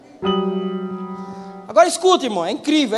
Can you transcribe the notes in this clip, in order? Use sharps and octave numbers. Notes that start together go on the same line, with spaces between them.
F#3 G3 D#6 F#7